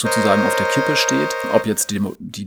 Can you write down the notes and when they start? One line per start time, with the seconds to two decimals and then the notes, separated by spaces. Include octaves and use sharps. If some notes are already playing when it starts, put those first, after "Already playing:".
0.05 A#4 C5 C#5 D#5